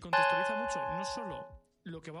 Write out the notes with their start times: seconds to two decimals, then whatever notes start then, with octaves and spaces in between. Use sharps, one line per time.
0.13 C#5 G#5 A5 C6 F#6 A6